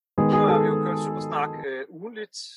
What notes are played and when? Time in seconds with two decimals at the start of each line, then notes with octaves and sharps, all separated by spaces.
0.18 D#3 G#3 B3 G#4
0.33 G#4
0.49 A4